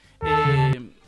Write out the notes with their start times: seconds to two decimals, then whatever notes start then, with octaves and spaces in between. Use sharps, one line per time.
0.22 D#2 A4
0.45 C#3